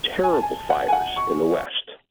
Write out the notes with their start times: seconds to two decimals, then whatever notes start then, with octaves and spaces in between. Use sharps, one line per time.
0.23 G#5
0.32 A5
0.42 G#5
0.70 F#5
0.88 G#5
0.93 F#5
1.16 C#6